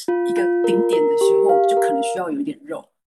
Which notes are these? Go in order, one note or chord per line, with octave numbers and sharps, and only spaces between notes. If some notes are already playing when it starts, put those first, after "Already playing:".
F4
F4
A#4
A#4
G4
F5
A#4